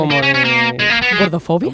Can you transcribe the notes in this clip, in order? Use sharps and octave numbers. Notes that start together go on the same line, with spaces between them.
A#3
C#4
C#4
A#3
G#3
A#3
B3
G#3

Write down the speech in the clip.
como de ¿Gordofobia?